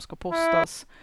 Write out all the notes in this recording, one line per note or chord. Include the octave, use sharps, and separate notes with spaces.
E4